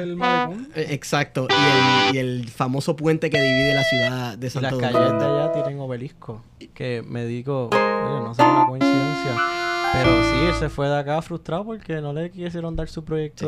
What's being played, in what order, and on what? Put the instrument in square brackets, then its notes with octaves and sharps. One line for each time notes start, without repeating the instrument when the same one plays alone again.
[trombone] B3
[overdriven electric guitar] G4 B4
[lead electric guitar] E5
[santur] E4 B4 D#5
[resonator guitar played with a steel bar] G#3 A#4 C5
D4 D#4 F4
[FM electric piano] C#4 [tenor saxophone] F4
[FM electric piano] D6 E6 F#6
G5 G#5
[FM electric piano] A1 E4 D#6 [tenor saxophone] D4